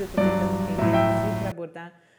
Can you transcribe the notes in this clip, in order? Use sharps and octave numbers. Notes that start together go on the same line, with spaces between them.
G2 F#3 D5
A2 F#3 E5
E5 G5